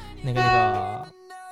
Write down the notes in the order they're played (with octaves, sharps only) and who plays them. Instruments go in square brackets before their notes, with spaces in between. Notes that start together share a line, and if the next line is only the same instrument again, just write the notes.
[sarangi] F#4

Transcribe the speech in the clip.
那个那个